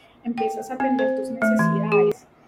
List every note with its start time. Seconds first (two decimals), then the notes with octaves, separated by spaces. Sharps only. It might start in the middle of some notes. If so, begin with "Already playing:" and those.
0.38 G5
0.80 C4
0.99 C5
1.42 A3
1.59 E3
1.92 G#4